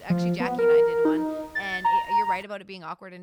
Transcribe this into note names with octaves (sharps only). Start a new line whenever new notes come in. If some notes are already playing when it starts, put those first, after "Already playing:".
F3
B3
A#4
D#4
A6
A#5